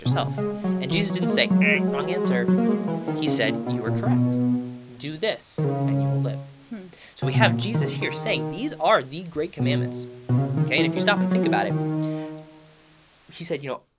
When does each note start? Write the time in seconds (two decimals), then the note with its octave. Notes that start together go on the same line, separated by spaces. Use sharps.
0.05 B2
0.11 C#3
0.38 G#3
0.64 F#3
0.91 E3
1.10 F#3
1.22 A#3
1.30 G#3
1.50 F#3
1.63 G#3
1.75 F#3
1.88 G#3
2.00 F#3
2.12 G#3
2.25 F#3
2.48 F#3
2.58 A#3
2.69 G#3
2.88 E3
3.08 D#3
3.27 C#3
3.47 A#2
3.66 B2
3.87 A#2
4.06 B2
5.58 D#3
5.64 C#3
7.22 C#3
7.34 B2
7.42 A#2
7.74 D#3
7.81 C#3
8.01 D#3
9.59 B2
10.29 B2
10.38 C#3
10.57 D#3
10.78 E3
10.96 F#3
11.17 F#3
11.31 F#3
11.43 E3
11.70 D#3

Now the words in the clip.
yourself. And Jesus didn't say, eh, wrong answer. He said, you are correct. Do this, and you will live. Hmm. So we have Jesus here saying these are the great commandments. Okay, and if you stop and think about it, he said, you know,